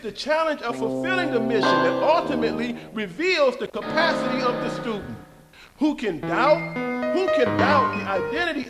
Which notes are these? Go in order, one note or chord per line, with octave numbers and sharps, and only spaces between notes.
C3
E3 D4 C5
D#2
D3 D#3 F#3 A3 C4 D#5
E3
C7
B3
D#5
D#5
G#2
G2
C6
D#7
A#4